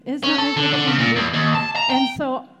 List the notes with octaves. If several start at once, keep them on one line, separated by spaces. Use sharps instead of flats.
C#4
A4
D3
D3
C#3
A#2
E2
D#2
A5
A#5
G5